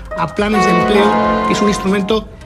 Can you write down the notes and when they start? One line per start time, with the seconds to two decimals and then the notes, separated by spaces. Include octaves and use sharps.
0.11 D#5
0.53 F3 A3 F#4 B4 F#5
0.95 C#4 D#4 F4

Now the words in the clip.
a planes de empleo, que es un instrumento